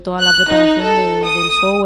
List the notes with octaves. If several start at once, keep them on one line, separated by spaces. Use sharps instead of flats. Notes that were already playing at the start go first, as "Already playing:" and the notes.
F#6
D#4
A4
D#6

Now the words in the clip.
toda la preparación de- del show,